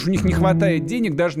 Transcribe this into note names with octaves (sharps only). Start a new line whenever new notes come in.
G#2
E2
F3
E3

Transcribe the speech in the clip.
что у них не хватает денег даже